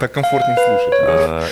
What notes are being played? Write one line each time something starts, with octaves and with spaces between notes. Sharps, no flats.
F5
F5
B4
C#5
G#4